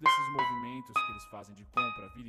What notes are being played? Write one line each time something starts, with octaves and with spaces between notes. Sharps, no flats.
C6
B5
D#6
D#6